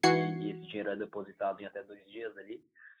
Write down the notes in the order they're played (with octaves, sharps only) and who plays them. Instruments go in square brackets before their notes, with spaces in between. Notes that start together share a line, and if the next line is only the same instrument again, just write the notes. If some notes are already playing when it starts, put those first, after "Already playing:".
[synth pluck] E3 F#4 F#5 G#6 C7 C#7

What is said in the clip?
E, e esse dinheiro é depositado em até dois dias ali.